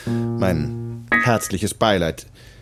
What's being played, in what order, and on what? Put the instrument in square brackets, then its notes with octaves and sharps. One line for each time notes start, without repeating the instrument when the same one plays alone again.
[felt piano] A#2
D#6 G#6 A#6 B6 C#7